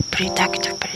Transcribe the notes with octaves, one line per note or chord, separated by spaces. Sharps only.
F3 G3